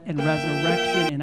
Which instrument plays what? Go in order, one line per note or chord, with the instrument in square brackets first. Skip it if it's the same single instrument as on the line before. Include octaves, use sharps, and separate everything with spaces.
[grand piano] A#3 [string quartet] E5 G5
[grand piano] F3
A#3
F4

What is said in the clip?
and resurrection in